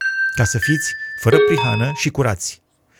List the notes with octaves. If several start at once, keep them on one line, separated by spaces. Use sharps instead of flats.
G6
A6
G#4
A#5